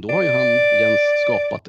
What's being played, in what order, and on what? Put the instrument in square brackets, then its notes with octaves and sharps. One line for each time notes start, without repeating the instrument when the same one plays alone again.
[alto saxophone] D5